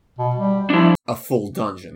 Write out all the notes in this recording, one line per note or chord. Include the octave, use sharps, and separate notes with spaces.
B2
G3
F3 D4 E4